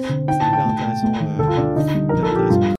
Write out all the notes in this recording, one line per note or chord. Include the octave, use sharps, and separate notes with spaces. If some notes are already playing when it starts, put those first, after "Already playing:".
Already playing: C4
D3
D#4 G5
A5
A2
G5
A3
A3
A3
D#3
D2 A4
F4
D2 D4
D3 D#4
G3
A#1 A#4
A4
F3 G4
G2 F4